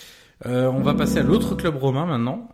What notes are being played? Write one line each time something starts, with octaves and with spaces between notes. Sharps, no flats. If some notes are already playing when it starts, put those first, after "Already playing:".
F#1 C#2 E3 G3